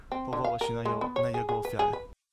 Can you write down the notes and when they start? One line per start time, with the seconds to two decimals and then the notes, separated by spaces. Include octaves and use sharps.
0.12 C4
0.33 D3
0.44 F5
0.61 A#4
0.85 G#3
1.01 B3
1.16 C#5
1.34 G#4
1.49 G#4
1.65 B4
1.79 G#4
1.93 B4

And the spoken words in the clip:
powoła się na, jego, na jego ofiarę.